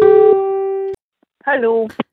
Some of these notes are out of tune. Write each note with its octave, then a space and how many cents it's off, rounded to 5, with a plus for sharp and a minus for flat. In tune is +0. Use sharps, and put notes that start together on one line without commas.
G4 -15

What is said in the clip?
Hallo.